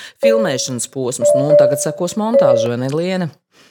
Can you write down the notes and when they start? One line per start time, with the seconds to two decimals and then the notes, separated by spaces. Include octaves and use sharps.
0.23 C#5
1.22 D5
1.29 E5
1.50 D5
2.34 C#5
2.41 D5
2.49 C#5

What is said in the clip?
filmēšanas posms. Nu, tagad sekos montāža, vai ne Liena?